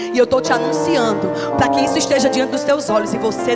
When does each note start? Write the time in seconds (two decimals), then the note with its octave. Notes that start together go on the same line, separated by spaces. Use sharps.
0.19 D#3
1.50 C#3
1.82 F#2
2.15 A2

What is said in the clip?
E eu estou te anunciando para que isso esteja diante dos teus olhos e você